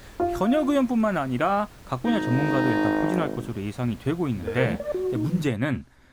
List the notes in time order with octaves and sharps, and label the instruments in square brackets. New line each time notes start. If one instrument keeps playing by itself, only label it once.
[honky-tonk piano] F4
[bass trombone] G#1 [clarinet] D#4
[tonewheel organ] A#4
A3
D5
F#4
D#4
E3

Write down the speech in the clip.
현역 의원뿐만 아니라 각 분야 전문가도 일단 포진할 것으로 예상이 되고 있는데 네. 문제는